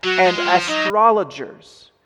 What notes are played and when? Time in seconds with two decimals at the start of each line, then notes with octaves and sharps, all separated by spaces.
0.03 F#3 F#4
0.25 G#3
0.35 F4
0.45 G#3
0.57 F3
0.67 F#3 D#4